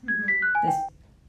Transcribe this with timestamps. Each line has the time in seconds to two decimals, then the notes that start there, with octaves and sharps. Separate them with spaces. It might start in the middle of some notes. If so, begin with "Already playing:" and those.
0.08 G#6
0.28 B6
0.42 F#6
0.55 G#5
0.68 G5